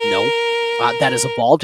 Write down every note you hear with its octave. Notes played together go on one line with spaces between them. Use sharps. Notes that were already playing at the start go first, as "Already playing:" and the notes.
Already playing: A#4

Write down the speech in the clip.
No. Uh, that has evolved.